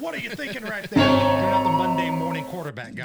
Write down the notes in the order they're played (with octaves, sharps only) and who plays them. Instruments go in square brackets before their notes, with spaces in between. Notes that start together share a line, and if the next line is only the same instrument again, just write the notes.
[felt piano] G#1 [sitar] A3 C4 C#5 [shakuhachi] A#5